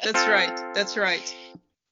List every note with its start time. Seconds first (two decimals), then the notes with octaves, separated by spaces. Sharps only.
0.14 C4 F4 A4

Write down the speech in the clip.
That's right. That's right.